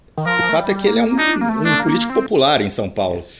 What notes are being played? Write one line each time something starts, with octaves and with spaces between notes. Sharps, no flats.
D#3
F3 A#4
A3
G3
A#3
D4 D#4
A#3
A3
D4
A#3
C4